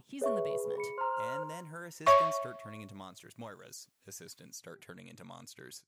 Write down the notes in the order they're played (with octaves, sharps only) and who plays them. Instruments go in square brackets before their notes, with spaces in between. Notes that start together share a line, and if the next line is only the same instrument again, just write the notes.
[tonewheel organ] G#4 B4 [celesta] C#5 E5 C#6
[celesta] G#4 B5 C#7
[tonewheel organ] C5 F6 [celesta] A#5 C6
[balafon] C#5 E5 C#6